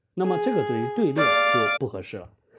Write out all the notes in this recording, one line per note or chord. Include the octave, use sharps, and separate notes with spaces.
G#4
D5 F5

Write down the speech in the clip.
那么这个对于队列就不合适了。